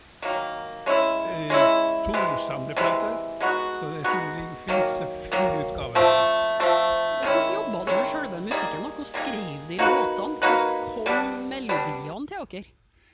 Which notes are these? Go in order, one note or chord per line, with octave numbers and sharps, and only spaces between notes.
D#3 F#3 A#3
G#3 C#4 E4
G#3 C#4 E4
C3 E3 G#3
C3 E3 G#3
G#3 B3 D#4 F#4
G#3 B3 D#4 F#4
D#3 F#3 A#3
D#3 F#3 A#3
F3 A3 C4
F3 A3 C4
D#3 G#3 C#4 E4
D#3 G#3 C#4 E4
G3 A#3 D#4 G#4
G3 A#3 D#4 G#4
A#3 D#4 F#4 B4
A#3 D#4 F#4 B4
G3 B3 D4
G3 B3 D4